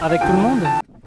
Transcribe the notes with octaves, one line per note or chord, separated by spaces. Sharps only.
F5
E2 D3 F3 G5
A5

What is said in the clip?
Avec tout le monde